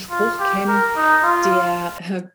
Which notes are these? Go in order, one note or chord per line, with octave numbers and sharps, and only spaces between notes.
F4
G4
A#4
D#4
F4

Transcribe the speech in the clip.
Spruch kennen, der